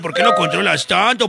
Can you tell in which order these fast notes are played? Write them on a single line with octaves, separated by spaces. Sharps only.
C5 F5 D#6 D#5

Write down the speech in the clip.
¿Por qué lo controlas tanto?